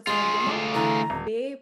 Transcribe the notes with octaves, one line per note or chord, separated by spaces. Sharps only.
G#3 F4 G#4 C6
A3 D5
D3 E3 A#5
D#1